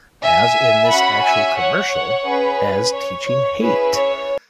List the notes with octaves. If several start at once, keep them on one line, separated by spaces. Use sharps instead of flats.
E5 G#5
C#4 F#4 F#5 B5
E5 G#5
C#5 F#5
C#4 G#4 B4
C#5
C#5
C#4 E4 G#4 B4
C#5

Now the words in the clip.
as in this actual commercial, as teaching hate.